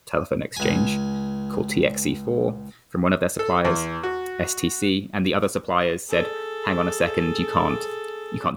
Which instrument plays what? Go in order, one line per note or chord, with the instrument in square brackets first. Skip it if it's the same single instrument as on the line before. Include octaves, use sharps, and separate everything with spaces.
[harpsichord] C#2 G#5
[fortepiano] A4
E2
F#4
[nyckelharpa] G#4 A4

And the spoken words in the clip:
telephone exchange called TXE4 from one of their suppliers. STC, and the other suppliers said, "Hang on a second, you can't." You can't